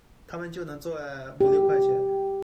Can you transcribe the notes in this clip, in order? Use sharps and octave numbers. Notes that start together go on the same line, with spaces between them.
G4